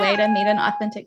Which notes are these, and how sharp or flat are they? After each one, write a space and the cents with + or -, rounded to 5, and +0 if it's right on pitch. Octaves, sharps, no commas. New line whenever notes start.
G#5 -10